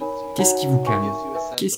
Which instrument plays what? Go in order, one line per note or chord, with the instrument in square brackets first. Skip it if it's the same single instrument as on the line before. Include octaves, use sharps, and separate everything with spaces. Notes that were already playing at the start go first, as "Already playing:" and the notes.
Already playing: [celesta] D#4 A#4 C#5 G#5 B5
D#4 F#4 C#5 F#5 A#5
D#4 A#4 E5 G#5 C#6
B4 E5 G#5